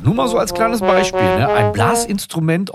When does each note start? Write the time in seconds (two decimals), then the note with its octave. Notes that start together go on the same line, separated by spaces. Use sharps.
0.17 F3
0.49 F3
0.81 F#3
1.13 F#3
1.46 G#3
1.78 A#3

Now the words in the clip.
Nur mal so als kleines Beispiel. Ne? Ein Blasinstrument